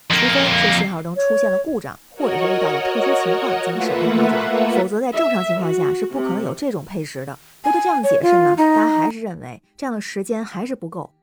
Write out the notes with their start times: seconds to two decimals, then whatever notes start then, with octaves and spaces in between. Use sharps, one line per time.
0.10 F2 A#3
1.16 C#5
2.15 F#4 A#4 C#5 D#5 F#5
3.71 A3 A#3 F4 B4 E5 F#5
5.14 E5
5.62 F#4
6.15 C3
7.64 G#5
8.03 C#5
8.22 F4
8.57 D#4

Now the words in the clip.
除非是信号灯出现了故障，或者是遇到了特殊情况进行手动调整，否则在正常情况下是不可能有这种配时的。不对，这样解释呢，大家还是认为这样的时间还是不够。